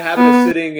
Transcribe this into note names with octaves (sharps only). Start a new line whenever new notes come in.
B3